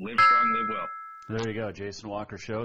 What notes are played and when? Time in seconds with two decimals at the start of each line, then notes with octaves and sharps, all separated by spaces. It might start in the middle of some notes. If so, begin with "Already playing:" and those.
0.18 E6 G#6 C7